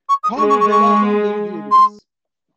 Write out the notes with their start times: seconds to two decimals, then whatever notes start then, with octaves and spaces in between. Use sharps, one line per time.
0.09 C#6
0.23 D#6
0.38 G#3 C#6
0.49 C#6
0.60 C#6
0.71 C#6
1.71 C6